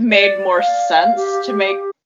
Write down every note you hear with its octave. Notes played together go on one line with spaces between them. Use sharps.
D5
F5
G4